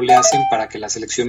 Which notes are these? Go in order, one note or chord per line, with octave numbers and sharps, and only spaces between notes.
F#5
D#6
E5
G5